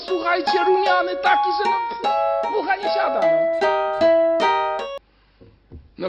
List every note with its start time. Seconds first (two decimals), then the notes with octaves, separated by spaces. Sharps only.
0.08 C#5
0.47 G#5 C#6
0.86 C#5
1.25 G#5 C#6
1.65 A#4
2.04 C#5 E5 G#5
2.43 A#4
2.83 C#5 E5 G#5
3.22 E4
3.61 G4 A#4 D#5
4.01 E4
4.40 G4 A#4 D#5
4.79 C#5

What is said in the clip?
słuchajcie, rumiany taki, że no, pff, mucha nie siada, no. No